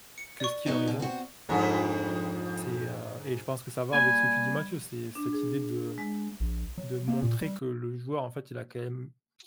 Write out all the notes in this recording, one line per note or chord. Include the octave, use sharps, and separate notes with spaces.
C#7
D5 C#6
F#3 B3 D#4
B2
C4 F#4
F2 G#2 D4
G3 A#3 D5 G#5 B5 G#6
D4
G#4
G#3
A#1
F#3
A#3
A#2
G3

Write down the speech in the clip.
que ce qui est dans les journaux. Euh, et je pense que ça va avec ce que tu dis, Mathieu. C'est cette idée de, montrer que le joueur, en fait, il a quand même.